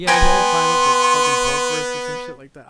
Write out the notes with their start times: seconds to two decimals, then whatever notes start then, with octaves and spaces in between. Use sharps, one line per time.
0.07 B3 G5 G#5 A#5 C6